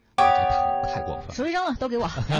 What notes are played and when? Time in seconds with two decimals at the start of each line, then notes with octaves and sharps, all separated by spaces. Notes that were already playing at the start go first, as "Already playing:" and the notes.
0.18 B3 G4 C#5 D6